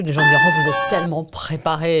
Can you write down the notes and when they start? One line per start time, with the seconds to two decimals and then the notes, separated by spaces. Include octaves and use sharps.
0.18 A5 A6
0.68 C#5 G5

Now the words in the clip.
où Les gens disaient, oh, vous êtes tellement préparés.